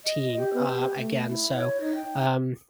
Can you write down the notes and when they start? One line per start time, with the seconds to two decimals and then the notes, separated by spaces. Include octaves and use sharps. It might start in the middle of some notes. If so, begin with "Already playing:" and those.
0.05 D#5
0.37 G4
0.54 B3
0.68 G4
0.96 A3
1.29 E4
1.55 C#5
1.81 D#4
1.95 G5